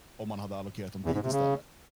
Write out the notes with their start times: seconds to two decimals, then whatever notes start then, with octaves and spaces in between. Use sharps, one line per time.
1.05 E2
1.14 G#2
1.23 C3
1.32 C#3